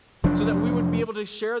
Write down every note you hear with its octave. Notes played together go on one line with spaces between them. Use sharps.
F1 F3 F#3 D4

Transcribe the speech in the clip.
so that we would be able to share